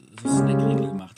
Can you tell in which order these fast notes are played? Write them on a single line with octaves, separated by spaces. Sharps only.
C#4 G#3 C#3 G3 G4